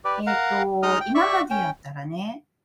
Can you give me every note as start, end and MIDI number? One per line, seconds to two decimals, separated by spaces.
0.05 0.19 67
0.05 0.19 71
0.05 0.19 74
0.27 0.62 70
0.27 0.62 77
0.27 0.62 78
0.83 0.99 56
0.83 0.99 63
0.83 0.99 75
0.83 0.99 82
0.83 0.99 87
0.83 0.99 89
1.00 1.12 79
1.15 1.42 74
1.15 1.42 76
1.15 1.42 85
1.50 1.70 61
1.50 1.70 79